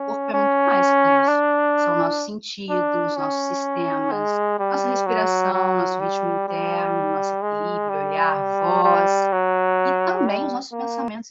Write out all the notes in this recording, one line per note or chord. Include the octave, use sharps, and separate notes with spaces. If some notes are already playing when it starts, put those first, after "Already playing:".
Already playing: C#4
C#4
D4
D4
C#4
G#3
G3
F#3
F#3
G3
G3
G#3
G3
G3
F#3
G3
A#3